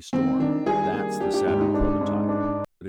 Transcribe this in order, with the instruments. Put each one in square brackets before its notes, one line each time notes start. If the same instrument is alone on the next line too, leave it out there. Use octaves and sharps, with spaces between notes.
[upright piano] D#3 [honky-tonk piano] C4
[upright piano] D#3 [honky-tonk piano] D4
[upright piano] G3 [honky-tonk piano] G#4
[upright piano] A#3
[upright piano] D4 [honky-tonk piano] G4
[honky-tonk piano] G4
[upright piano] G#2 [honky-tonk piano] G4
[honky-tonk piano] D#4
[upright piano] D4
G#2
D4